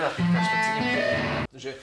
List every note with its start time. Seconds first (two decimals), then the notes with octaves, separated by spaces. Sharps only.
0.19 F3
0.35 A3 A5
0.80 B3
0.95 D5 D#5
1.12 E2 D3